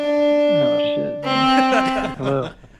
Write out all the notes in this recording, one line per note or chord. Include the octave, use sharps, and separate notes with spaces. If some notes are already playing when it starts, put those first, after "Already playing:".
Already playing: D4
C4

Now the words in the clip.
Oh shit, man. Hello.